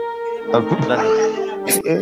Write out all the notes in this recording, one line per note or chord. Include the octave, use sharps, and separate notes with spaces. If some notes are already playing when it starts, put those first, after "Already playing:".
Already playing: A#4
D#3 A3 C4 A#4
A4
G3 D4 G4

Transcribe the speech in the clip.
¿Qué le pasa a La- la teta de la mano?